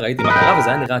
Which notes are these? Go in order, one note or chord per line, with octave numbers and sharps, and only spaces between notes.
A#4
D#5
B4
G5
A#4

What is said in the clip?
ראיתי מה קרה וזה היה נראה